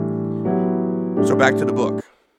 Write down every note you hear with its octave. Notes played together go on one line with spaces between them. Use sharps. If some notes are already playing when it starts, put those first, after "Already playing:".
Already playing: A2 E3 G3 D4
F#3 B3 E4 G4
A2 G3 D4 G4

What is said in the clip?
So back to the book.